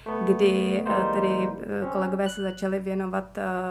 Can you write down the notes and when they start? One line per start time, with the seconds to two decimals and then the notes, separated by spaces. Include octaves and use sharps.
0.06 A3 B3
0.86 E3 G3 G#3 A#3 D#4 C5
1.82 C4 C#4
2.26 F#6